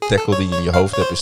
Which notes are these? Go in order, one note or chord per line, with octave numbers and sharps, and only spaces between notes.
G#4
A4
C#5
C#5
F5
C#5
C5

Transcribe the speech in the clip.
tackle die je in je hoofd hebt is